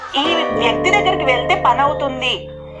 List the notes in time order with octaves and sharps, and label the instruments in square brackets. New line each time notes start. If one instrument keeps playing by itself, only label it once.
[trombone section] A#3 F4 C5 [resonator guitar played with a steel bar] B3 G4 D5 [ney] D#5 [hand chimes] C#6